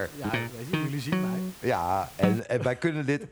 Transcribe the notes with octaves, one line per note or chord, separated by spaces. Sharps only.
G#2
A#2
D#3
F#3
F#3